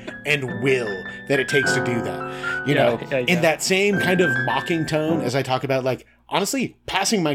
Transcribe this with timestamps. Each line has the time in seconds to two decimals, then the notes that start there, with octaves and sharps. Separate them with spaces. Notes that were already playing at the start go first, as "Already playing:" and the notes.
Already playing: A#2 G3 C4
0.11 G#6
0.29 G#6
0.48 B2 G3 B3 A6
0.68 A6
0.87 A6
1.05 A6
1.34 G#6
1.49 G6
1.63 C#3 F#3 A3 C4 F#6
2.20 E6
2.43 F6
2.49 F#6
2.78 C#3 E3 A3
3.93 A#2 F#3 A3 C4 G6
4.07 G#6
4.21 G6
4.36 G#6
4.50 A6
5.07 D3 G3 C4